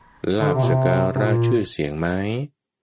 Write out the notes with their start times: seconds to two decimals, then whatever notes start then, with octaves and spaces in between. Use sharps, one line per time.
0.41 D3
0.54 C3
0.64 A#2
0.68 C3
1.16 C3
1.23 A#2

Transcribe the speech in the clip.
ลาบสการะชื่อเสียงไหม